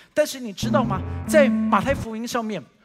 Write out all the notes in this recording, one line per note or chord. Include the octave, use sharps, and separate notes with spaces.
B2 A3 B3
E1 C#3
F2
A3
E1 A#1 F#2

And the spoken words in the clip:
但是你知道吗？在马太福音上面。